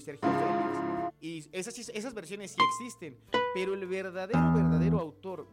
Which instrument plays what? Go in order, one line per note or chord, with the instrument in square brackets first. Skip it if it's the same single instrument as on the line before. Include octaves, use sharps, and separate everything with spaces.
[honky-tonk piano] G#2 C#3 F3 [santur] E4 F4
[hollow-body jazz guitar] C6
B4
E2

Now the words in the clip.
Sergio Félix. Y esas, esas versiones sí existen, pero el verdadero, verdadero autor